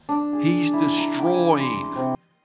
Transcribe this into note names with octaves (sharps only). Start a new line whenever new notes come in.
D4
G#4
E4
A#5
G5
G#5
C6
C3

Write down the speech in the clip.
He's destroying